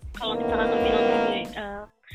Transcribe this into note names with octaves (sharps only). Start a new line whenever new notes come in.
F#2 A2 D#3 A#3 B3